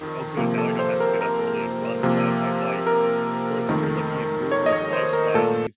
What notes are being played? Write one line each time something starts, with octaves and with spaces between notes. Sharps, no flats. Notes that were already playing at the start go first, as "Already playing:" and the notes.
Already playing: F2 D#3
C3 F3 A#3
A4
C5
A#4
A#4
C3 F3 A#3
A#4
F2 D#3 A3
C#5
D#5
C#5
C5
A#4
A#2 A3 A4